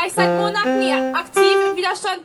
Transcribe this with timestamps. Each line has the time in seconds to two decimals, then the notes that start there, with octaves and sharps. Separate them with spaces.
0.18 F3
0.65 C4
1.36 G4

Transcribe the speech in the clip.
ich seit Monaten aktiv im Widerstand